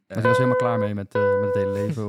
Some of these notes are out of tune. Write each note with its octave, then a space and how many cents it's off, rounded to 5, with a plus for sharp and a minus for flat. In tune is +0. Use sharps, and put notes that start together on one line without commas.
B4 +40
B4 +15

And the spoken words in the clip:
Eh, je was helemaal klaar mee met, eh, met het hele leven?